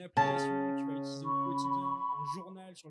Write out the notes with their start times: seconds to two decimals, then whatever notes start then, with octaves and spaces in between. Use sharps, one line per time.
0.17 C#3 A5
1.25 B5 C#6